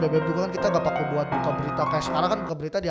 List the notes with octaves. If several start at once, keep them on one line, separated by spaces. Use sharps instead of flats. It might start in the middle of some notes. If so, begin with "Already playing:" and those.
Already playing: C2 C3 F3 C5
A#4
C5
C2 C3 F3 C5
C#5
D#5
F5
F#5
C2 C3 F3 G#5
D#6
D#6
C6
C#6
C2 C3 F3